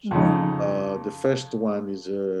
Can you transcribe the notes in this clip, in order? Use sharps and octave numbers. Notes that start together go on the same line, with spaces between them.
F2 C#3 D#4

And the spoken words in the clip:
Mm-hmm. Uh, the first one is